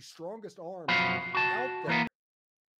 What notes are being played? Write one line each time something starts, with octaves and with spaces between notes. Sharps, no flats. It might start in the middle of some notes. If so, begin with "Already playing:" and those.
F#2 B2 F3 F#4 F5 B5
F#4 A5
E3 A#3 B3